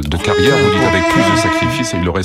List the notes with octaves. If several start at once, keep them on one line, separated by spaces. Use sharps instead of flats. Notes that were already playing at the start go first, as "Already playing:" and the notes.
G#4
E4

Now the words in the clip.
de carrière. Vous dites avec plus de sacrifices, il aurait